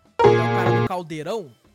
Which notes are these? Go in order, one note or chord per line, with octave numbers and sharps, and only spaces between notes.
A#4
A#2 G#4
A#2